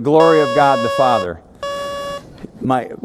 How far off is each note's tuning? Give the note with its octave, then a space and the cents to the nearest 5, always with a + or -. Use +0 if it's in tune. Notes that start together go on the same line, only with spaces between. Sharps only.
C#5 +5
C#5 +35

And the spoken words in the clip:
glory of God the Father. My